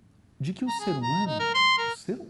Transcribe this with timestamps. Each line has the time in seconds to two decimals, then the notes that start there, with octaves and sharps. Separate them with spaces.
0.68 A#5
0.80 G#4
1.02 A#5
1.27 D#4
1.40 A#4
1.54 C6
1.78 A#4